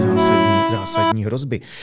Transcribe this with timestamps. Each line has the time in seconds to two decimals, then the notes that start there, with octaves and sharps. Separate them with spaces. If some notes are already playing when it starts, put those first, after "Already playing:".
Already playing: A2 F#3 C#4 F#4
0.14 E4
0.94 E4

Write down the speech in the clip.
zásadní, zásadní hrozby.